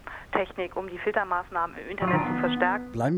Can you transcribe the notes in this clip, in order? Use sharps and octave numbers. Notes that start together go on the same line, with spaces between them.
F#3
F4
D#3
D4
B3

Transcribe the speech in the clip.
Technik, um die Filtermaßnahmen im Internet zu verstärken. Bleiben